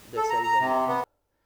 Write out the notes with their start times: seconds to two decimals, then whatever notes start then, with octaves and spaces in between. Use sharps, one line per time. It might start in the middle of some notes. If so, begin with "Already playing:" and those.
0.17 A4
0.30 A#5
0.43 A#5
0.60 C3
0.88 B3